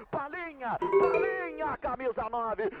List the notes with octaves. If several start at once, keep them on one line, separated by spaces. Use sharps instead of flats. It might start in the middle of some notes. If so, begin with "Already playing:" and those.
F4
G4
B4
A4